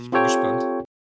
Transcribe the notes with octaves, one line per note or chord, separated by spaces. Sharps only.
C4 F4 G4 A4 C#5 G5